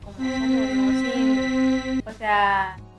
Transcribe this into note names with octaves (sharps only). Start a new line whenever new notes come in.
C4 B6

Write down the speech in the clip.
como somos, no sin, o sea...